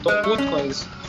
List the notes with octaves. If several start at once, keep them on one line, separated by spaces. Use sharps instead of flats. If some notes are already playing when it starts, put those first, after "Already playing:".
G#3
A3
C#4